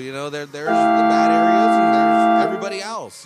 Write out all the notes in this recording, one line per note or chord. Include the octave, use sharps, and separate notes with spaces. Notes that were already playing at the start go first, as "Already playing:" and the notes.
A3 E4 G4 F5